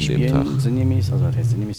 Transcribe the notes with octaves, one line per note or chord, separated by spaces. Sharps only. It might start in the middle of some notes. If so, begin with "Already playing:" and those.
D3
C3
A#2
G2
G2
C3
A#2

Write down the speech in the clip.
dem spielen Tag. sinngemäß, also das heißt sinngemäß,